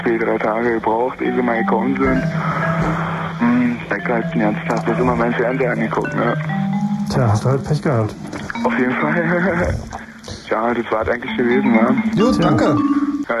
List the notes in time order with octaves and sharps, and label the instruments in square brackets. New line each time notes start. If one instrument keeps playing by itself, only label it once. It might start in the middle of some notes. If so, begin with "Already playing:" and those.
Already playing: [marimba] F3
F#3
G3
E3
D#3
E3
F3
E3
E3
E3
D#3
D3
D#3
G3
G#3
A#3
A3
A3
G#3
A#3
A3
A3
D4
D#4
D4
C#4
D4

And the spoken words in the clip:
zwei, drei Tage gebraucht, ehe sie mal gekommen sind. Hm, ich hab halt den ganzen Tag bloß immer meinen Fernseher angeguckt, ne? Tja, hast du halt Pech gehabt. Auf jeden Fall. ja, das war es eigentlich gewesen, wa? Gut, danke. Ja,